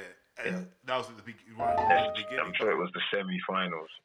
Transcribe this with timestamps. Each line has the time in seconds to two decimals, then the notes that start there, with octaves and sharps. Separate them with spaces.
1.60 F5
1.69 D#5
1.78 A5
1.87 G5
1.96 D#5